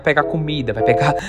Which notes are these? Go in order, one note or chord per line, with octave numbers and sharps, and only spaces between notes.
E4 G#4 B4 E5
E4 A4 C5 F5